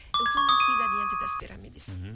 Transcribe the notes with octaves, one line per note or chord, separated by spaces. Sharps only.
D6
G#6
C#6
D#6
D#7